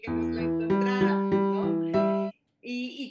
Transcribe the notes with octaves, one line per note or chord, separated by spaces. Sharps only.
E2
E3
G3
G3
G3
E3
G3 E5